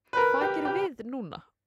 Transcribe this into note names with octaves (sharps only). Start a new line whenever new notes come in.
B4
A#4
G4
G4